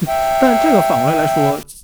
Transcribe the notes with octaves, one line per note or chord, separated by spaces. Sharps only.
E5 G5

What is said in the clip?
但这个反过来来说，